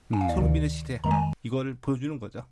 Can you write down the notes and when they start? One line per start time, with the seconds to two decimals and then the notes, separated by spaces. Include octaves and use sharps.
0.13 G#5
0.21 F5
0.29 D5
0.37 D2 C3 D#3
1.04 F2 D#3 G#3 A#5
1.11 G#5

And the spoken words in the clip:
음. 손흥민의 시대 이거를 보여주는 거죠.